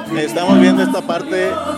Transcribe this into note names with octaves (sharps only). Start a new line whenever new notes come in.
G3 C4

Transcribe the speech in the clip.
Estamos viendo esta parte